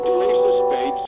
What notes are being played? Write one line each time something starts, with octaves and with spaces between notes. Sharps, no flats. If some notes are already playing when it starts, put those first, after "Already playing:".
Already playing: F#3 B3
E3
G3
G3